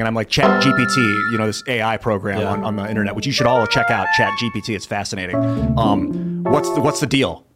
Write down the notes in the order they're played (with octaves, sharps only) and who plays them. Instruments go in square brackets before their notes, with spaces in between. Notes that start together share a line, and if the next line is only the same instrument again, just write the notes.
[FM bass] G3 [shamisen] B3 C5 E5 [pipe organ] E6 F6 A6
[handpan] A4
G3
G#3
[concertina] D5
A#4
F5
G#5
A5
C#6
[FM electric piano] A#2 C#4 C#5 E5
D2 C3 A3 A#3
G#3 B3 C#4 D4 E4 C5
F3
F4 G4 C#5 E5 A5 C#6